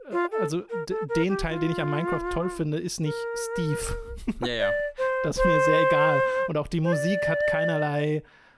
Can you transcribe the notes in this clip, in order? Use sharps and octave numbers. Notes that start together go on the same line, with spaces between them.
F4
A4
A#4
A4
A#4
G4
F4
A#4
D5
C5
C5
C5
D5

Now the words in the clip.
also den Teil, den ich an Minecraft toll finde, ist nicht Steve. Ja, ja. das ist mir sehr egal. Und auch die Musik hat keinerlei